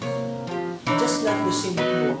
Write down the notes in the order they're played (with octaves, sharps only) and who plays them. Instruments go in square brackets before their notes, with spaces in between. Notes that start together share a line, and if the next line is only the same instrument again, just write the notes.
[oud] C3 A#3 C#5
F3 G4
[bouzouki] E3 [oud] D4 D#4 C#5
[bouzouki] A2
[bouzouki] F#3 D#4 F#4 [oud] B3 B4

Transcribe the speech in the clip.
Just like the same of Noah.